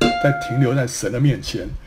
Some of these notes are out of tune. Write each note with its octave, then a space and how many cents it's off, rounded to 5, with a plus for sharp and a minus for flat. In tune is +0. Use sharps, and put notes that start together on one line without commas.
F5 +5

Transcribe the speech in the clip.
在停留在神的面前。